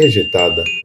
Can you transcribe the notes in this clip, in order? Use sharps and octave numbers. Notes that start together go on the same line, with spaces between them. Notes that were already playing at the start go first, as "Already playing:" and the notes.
F7
F7
D#7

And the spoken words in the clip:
rejeitada